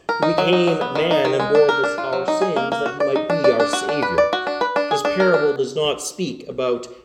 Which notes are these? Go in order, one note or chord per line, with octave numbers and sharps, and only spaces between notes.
A#4
D#4
F#3
D#4
F#3
B3
D#3
D#4
D#3
G#3
D4
A#4
D4
F4
F#3
D#4
G#4
A#3
A#3
F#4
D5
D#4
D4
D5
D4
F#4
D4
B4
D5
F#4
D4
B4
D4
G#4
D4
A#4
D4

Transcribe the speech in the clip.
who became man and bore this, our sins that he might be our Savior. This parable does not speak about